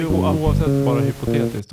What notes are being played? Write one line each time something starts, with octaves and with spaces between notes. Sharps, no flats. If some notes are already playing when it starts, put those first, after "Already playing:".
F#2
G1
C#3
A#2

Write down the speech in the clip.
ju oavsett bara hypotetiskt